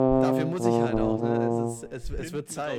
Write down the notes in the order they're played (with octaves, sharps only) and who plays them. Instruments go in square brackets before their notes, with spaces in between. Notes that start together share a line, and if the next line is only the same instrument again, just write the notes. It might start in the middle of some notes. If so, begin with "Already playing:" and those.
Already playing: [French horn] C3
A#2
A2
A#2